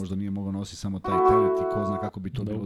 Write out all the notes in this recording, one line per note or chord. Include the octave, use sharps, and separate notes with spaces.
F#4
E4
A3
F#4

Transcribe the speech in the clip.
možda nije mogao nosi samo taj teret i ko zna kako bi to da bilo